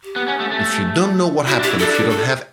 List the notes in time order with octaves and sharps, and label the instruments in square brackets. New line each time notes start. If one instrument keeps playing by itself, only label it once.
[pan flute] G4
[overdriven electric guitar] B3
C#4
A3
A3
[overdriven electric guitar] E4 [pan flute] F#4
[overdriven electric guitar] D4
[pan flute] G4
[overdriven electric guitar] E4
[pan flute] A4
[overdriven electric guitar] D4
[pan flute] A4
A4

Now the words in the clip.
if you don't know what happened, if you don't have